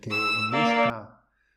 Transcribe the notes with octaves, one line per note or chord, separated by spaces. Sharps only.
E6
A#3 D5